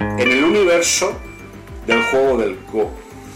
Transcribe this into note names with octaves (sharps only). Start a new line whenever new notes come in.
G#2
D5
A#4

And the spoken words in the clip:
en el universo del juego del Go.